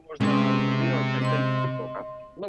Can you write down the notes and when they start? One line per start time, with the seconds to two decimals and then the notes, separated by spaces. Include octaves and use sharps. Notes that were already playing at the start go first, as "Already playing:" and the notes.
0.21 C3 G#3 C#4 G4 B4 C6
1.22 D#5 C6